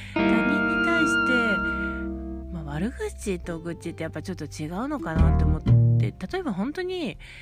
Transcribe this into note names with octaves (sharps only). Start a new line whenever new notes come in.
G3 A#3 D#4 E4 F6
D#1 D#2
A#2 D#3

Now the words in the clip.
他人に対して、まあ、悪口と愚痴ってやっぱちょっと違うのかなって思って例えば本当に